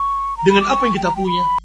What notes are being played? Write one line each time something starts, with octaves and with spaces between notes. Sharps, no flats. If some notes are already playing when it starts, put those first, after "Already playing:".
Already playing: C#6
A#5
B5
D6
C#6
G5
A#5
G5
B5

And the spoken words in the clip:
Dengan apa yang kita punya?